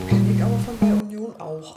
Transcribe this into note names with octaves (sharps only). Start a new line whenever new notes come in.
A#2 G3
G#3